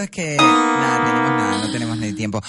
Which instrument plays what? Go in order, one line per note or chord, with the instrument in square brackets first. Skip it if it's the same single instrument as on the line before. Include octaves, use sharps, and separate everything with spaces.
[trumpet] A#3 [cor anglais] B3 [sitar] D#4 [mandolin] D#6